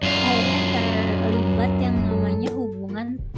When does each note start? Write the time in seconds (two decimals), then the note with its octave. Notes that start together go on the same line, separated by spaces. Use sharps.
0.03 F#2 F4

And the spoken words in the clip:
akhirnya terlibat yang namanya hubungan